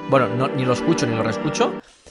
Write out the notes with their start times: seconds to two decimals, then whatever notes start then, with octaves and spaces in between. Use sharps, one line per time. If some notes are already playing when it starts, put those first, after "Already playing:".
Already playing: E3 G3 A#3 D4 B4
0.62 B4
1.35 A#4